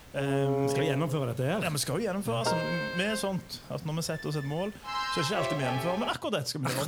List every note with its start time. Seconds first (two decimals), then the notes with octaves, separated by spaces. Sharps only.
0.16 C#3
2.46 D#4 G#4 A#4 C5
4.07 A6
4.86 G#5 A#5 C6 E6 G6
5.33 F4 G4 C5 C#5 E5
5.62 C#4 G4 A4 E5 G5 G#5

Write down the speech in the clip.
Um, Skal vi gjennomføre dette her? Ja, Vi skal jo gjennomføre altså, Vi er sånt at Når vi setter oss et mål, så er det ikke alltid vi gjennomfører, men akkurat dette skal vi gjøre.